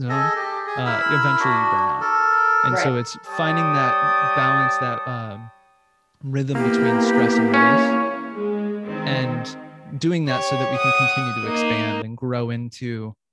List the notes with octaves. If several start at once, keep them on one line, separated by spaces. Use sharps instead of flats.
G#4 A4 D#5
G4
G#4
E4 A#4 B5 E6
D4 F#4
A4 A#4
G3 G4 C#5 G5 A5 D#6
A#3 B3 E4 G4
C#4 E4 C#5
G#3
D#3 C4
G4 C#5
F#5 D#6
A#3 D#4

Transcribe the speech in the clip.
zone, uh, eventually you burn out. And right. so it's finding that balance, that um, rhythm between stress and release. And doing that so that we can continue to expand and grow into